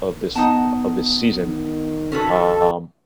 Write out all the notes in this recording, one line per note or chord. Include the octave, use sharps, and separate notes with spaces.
B3 D#4 F#5 A5 D#6
D#3
C#4 F#4 A4 B4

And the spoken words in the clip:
of this of this season, um,